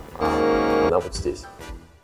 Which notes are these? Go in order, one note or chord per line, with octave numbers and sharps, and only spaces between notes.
G#2 D#3 A#3 C#4 F#4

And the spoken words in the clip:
а она вот здесь.